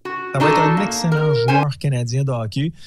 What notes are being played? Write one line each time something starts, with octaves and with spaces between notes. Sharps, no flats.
F#4
D4 D#4 F#4 G#4 A4
A#3
A#4
C#4 C5 G#5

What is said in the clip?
ça va être un excellent joueur canadien de hockey.